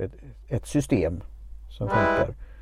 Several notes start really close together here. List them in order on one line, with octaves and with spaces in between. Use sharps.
G3 G#3 B4 E4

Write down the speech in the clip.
ett, ett system som funkar.